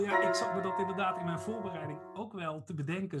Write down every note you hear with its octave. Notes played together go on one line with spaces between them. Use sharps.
F#3 E4 F4 A#5